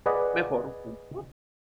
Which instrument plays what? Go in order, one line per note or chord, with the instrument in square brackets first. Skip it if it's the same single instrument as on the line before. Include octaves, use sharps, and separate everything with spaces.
[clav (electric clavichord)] G#4 B4 D5 D#5 F#5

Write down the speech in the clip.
mejor fumo mota.